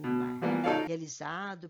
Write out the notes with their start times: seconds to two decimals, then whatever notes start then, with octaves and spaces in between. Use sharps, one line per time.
0.04 B2
0.41 E3 F3 G3 A#3 B3
0.64 D#4 F4 A4 C#5 D5 F5